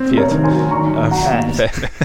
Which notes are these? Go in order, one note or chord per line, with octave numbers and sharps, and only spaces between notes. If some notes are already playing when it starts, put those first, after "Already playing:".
Already playing: C4
C3
A#4 C#5
D#3
G#5 C6
F#3
D#3 A#5 C#6
D#3
F#3 F#5 A#5
A#3